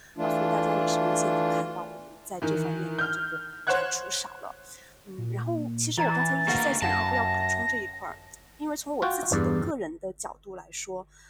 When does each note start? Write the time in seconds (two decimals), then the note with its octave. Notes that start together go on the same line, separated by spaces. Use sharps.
0.17 E3 A3 D4 F4
2.42 D#3 E3
2.99 F6 G6
3.67 C5 C#5 F#5 F#6 G#6
5.18 A#2
5.98 E3 E4 D5 A#5 A6
6.48 D2 A#3 G4 B4 F#5
6.82 F#2 F5 F#5 A5 A#6
9.02 F4 F#4 G5
9.33 E2 G2 D5